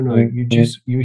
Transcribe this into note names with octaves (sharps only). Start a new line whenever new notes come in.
A#2
A#2